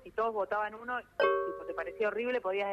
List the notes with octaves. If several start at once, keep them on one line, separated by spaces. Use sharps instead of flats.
G4 A#4 C#5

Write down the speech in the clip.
si todos votaban uno, tipo, te parecía horrible, podías